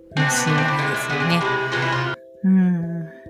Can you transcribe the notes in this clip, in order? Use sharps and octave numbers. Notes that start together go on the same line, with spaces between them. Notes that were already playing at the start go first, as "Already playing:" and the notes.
D3 A3 C4
B3
D3 A3 B3
C4
E4
D3 G#3 F4
E4
D3 G#3 B3
C4
D4
C3 E3 G#3 E4
C3 E3 G#3 F4
E4
F4